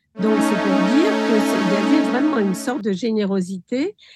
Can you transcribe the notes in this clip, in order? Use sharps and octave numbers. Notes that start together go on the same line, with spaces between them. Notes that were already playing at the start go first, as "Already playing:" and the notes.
A3 C#4 D#4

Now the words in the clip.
Donc c'est pour dire que il y avait vraiment une sorte de générosité